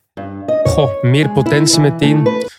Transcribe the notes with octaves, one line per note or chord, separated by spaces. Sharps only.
G2
D#5
C#5
G#3
E4
E3
A3
B4